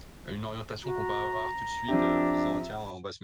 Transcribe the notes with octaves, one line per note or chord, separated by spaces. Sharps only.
F#4 A#5
F3 C4 D4 G4 E5